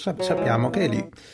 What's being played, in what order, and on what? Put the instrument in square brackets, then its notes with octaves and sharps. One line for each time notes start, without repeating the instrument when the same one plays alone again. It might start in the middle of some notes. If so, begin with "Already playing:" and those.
[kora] F#3
F3
[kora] E3 [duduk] G#3
[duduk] A#3
A3
G#3
G3